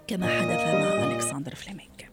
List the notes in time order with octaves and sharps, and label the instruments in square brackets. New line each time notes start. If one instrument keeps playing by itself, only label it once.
[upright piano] A#2 [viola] D#5
[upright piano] A#3
G3
A#2